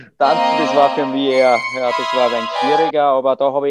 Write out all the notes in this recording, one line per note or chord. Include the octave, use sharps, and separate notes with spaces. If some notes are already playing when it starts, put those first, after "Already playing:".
A#3 C4 D#5 G5
C6 C7 C#7
E5 B5 C6 D#6 F6 G#6
B4 D5 D#5 G5 G#5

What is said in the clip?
Tanzen, das war für mich eher, ja, das war ein wenig schwieriger, aber da habe